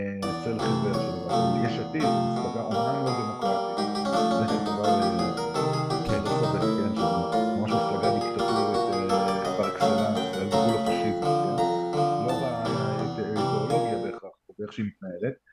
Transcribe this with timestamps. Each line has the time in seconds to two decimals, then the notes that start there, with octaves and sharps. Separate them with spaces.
0.23 E2 D5
0.59 C3 E3 A3
0.93 E2 C#5
1.29 C3 F3 A3
1.65 E2
2.00 C3 F3 A3
2.36 B2
2.71 G3 A#3
3.06 B2 G#4
3.42 G3 A#3
3.77 G#2 G4
3.95 G4
4.05 C#4
4.13 F3 D4
4.16 A3
4.31 C#4
4.48 G#2 D4
4.66 D#4
4.84 A3 F4
4.88 F3
5.02 G4
5.19 E2 G#4
5.37 A#4
5.54 C3 D#3 A4
5.73 G#4
5.90 E2 G4
6.09 C#4
6.26 C3 D#3 D4
6.43 D#4
6.61 A2 E4
6.97 E3 G3 A#3
7.32 A2 F4
7.68 E3 G3 A#3
8.03 A#2 G4
8.21 G#4
8.39 G3 A#3 F4
8.48 F#4
8.56 G4
8.74 A#2 F#4
8.93 G#4
9.09 G3 A#3 A4
9.28 D5
9.45 F#2 D#5
9.63 E5
9.80 C#3 F#3 A3 F5
9.98 F#5
10.16 F#2 G5
10.33 F#5
10.51 C#3 F#3 A3 A#5
10.69 B5
10.87 F2 B5
11.22 D3 F3
11.58 F2 A#5
11.93 D3 F3
12.29 E2 A5
12.65 C3 E3 G3
12.99 E2
13.36 C3 E3 G3
13.70 A#2 G#5